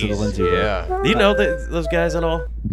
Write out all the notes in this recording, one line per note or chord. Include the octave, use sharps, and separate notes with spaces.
C5
B4
A4
F#4
G4
A4
B4
C5
E5
D5
C5
B4